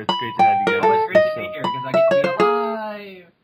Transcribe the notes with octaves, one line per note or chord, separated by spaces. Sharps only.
B5
G5
A#4
A4
D#5
B5
E5
C#5
C5
G#4